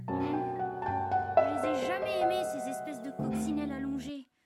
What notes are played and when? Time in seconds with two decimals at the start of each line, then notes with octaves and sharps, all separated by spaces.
0.08 F#2 F#3 C4 A5
0.33 G5
0.59 F#5
0.82 A5
0.86 G5
1.11 F#5
1.37 E5
1.63 C5
1.82 C5
2.02 D#5
2.21 F#5
3.19 D#2 D#3 A3 C4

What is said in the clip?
Hmm. Je les ai jamais aimés, ces espèces de coccinelles allongées.